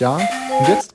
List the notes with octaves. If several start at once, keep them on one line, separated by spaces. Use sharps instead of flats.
F5
C4
C5 G#5
D#4